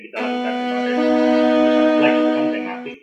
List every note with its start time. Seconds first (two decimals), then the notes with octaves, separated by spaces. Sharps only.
0.16 B3
0.97 D#4